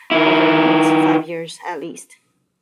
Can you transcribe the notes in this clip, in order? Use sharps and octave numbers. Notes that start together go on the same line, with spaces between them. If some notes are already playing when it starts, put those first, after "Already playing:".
D#3 E4